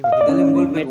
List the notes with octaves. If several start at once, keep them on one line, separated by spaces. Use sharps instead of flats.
F5
D#5
D5
C#4